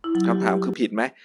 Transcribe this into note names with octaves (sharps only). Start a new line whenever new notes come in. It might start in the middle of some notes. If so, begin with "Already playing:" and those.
E4
F#3
G4